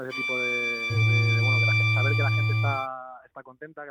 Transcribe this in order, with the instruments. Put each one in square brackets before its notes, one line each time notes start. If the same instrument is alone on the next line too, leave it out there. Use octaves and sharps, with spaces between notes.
[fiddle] D6
[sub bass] A2